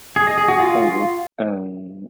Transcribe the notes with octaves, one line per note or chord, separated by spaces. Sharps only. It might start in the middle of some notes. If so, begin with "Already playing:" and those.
G#4
D#5
G#4
F#4
F4